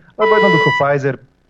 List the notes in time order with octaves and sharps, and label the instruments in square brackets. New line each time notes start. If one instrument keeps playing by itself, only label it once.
[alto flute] A4 [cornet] B5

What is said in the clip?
lebo jednoducho Pfizer